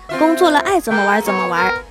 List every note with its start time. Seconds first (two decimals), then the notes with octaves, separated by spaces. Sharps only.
0.09 C4 F4 E5
0.90 G#3 A#3 A4 G5
1.27 B3 C#5
1.56 A#4